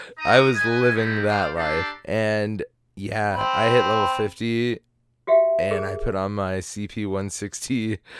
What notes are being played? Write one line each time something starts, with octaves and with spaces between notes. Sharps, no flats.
D#4 A#5 D#6
B4 D#5 G#5
G3 G#3 B3 C4 D#4
C5 D5 F5
D4 G4 A4 D5 A#5 C6
C4 B5
F#4 G4 E5 F5
G4 G#4 A#4 D6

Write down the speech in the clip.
I was living that life. And yeah, I hit level 50 and I put on my CP 160